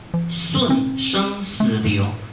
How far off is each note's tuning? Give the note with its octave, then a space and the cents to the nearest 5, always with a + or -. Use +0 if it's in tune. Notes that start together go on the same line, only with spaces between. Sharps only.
E3 +45
C4 +30
A3 -40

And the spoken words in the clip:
顺生死流，